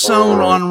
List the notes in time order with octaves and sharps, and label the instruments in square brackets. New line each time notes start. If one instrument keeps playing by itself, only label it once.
[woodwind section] G#2
F#2